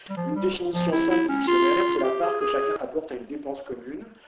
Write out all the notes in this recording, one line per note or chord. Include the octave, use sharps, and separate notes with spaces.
G3
F3
G3
F3
E4
E4
C#4
F4
F4
G4
G#4
G#4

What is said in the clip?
une définition simple dictionnaire, c'est la part que chacun apporte à une dépense commune,